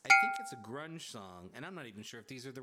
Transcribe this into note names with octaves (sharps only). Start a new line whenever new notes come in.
G5 F6 C7 C#7 D#7